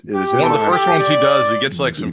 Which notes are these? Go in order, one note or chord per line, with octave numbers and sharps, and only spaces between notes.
G4
A4
G4
D5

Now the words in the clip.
It is in One of the first ones he does, he gets like some a